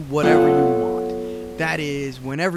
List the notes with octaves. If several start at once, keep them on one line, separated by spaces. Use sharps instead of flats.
F#3 B3 F4 A4 F#5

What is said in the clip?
whatever you want. That is, whenever